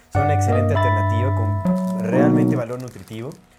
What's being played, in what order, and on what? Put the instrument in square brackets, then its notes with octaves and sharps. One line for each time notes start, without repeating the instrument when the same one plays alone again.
[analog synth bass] G2 [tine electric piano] D5 F#5
[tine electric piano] A#3 D#5
E5 B5 A6
[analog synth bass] F#3
[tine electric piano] B2 A#3 D#4